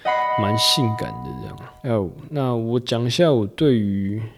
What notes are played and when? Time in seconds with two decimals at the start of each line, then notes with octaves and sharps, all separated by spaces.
0.05 D#5 F#5 B5 C7